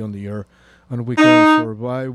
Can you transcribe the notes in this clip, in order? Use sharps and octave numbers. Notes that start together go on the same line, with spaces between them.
D#4